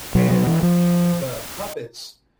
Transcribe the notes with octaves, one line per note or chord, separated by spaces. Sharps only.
B2 F#3
F#3
E3
F3